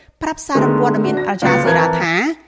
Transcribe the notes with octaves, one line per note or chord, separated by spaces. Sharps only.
D3 D#3 G#3 A3 B3
D4 F#4
A#6
C#2 A#2 F4 B4 A6 C#7
F2 E3 A#4 B4 A5 G#6